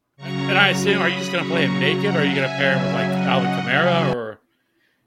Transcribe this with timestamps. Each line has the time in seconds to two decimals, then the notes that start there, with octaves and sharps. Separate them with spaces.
0.16 C#3 F#3 A#5 C#6
0.75 B5 D#6
1.34 C#3 F#3 A#5 C#6
1.92 F#5 A#5
2.22 E5 G#5
2.51 C#3 F#3
3.10 D#5 F#5
3.69 C#3 F#3 E5 G#5